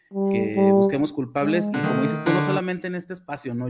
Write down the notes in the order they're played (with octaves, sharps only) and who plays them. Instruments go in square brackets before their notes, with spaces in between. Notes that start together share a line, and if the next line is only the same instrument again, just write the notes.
[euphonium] G3
G3
G#3
[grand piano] D3
[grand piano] D#3 [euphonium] A3
[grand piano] D3